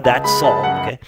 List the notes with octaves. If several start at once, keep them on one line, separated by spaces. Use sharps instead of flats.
C#2 A5
G#3 B5
C#2 A5
F#2 F#5